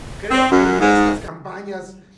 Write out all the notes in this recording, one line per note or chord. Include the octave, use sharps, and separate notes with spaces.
C4
F#2
G#2